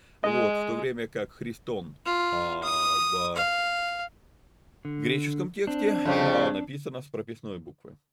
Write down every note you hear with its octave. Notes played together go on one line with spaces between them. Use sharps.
G#3 D#5
F4
D#6
F5
D3
C4 D4
F2 C#3 G3